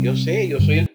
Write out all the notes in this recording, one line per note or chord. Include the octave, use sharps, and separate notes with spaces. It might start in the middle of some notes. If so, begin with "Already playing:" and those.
Already playing: C3 G3 C4
G2 D3 G3